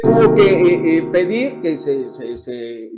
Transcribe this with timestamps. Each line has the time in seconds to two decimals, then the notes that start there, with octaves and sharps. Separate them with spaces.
0.03 C3 D#3 F#3 A#3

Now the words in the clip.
tuvo que eh, eh, pedir que se, se- se